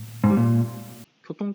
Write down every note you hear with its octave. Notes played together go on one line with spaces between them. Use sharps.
G#2
G3
A#2